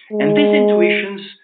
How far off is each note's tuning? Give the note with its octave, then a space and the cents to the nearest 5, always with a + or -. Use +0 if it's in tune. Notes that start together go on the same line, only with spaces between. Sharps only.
G#3 +0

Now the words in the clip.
And these intuitions,